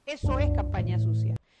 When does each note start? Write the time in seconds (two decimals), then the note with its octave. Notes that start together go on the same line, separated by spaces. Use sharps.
0.23 C2 F#2 F3 D4
0.77 A2 E3